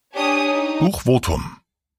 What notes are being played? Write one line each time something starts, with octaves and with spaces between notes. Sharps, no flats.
D4 G4 C#5 G#5 D#6
D#4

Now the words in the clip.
Buch